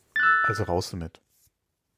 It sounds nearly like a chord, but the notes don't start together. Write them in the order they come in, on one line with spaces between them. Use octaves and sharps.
A6 F#6 E6